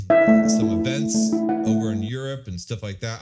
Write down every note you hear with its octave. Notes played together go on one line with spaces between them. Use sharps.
E4 E5
A3
A3
E4
E4
A3
A3
E4
E4 F#5
A3
A3